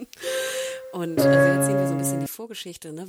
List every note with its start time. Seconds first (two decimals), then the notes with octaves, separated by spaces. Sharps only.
0.24 C5
1.17 C#3 D#5
1.22 C#5